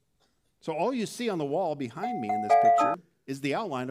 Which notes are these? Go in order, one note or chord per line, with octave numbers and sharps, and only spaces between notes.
F#5
F#5
A4 D5 F5 F#5 G#5
F5
D#4 D5 A5 D#6 E6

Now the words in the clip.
So all you see on the wall behind me in this picture is the outline